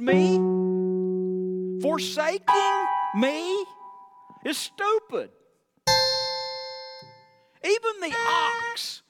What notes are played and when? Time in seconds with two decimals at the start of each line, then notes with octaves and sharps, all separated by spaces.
0.08 F#3 F#4
2.47 G5 G#5 B5 C#6 D#6 G#6
5.87 C5 A5
8.11 A#4